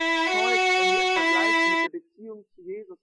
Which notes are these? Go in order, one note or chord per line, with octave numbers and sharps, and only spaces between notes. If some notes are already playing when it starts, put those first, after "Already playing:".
Already playing: E4
F#4
E4